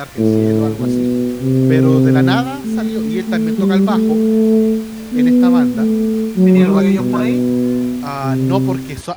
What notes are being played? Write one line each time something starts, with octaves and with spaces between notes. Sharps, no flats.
A2
B2
C3
A3
A3
G3
A3
B3
A3
F#3
G3
B2
C3